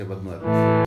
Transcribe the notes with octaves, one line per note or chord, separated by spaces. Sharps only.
A2 E3 A3